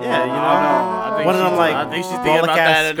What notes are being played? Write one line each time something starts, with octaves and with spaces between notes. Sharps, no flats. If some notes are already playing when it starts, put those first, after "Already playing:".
Already playing: B2
E4
E4
D4
F#3
A3
G#3
F3
A2
B2
F#3
B3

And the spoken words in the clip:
yeah, you know. I don't know. I think One of she's- them, like, I think she's thinking about brolic-ass that in